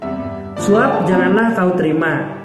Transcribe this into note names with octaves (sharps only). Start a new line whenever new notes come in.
E2 C3 G3 E5
G2 D3 F3 A#3 D5
D5
A5
C3 F3 A#3 D4 A#5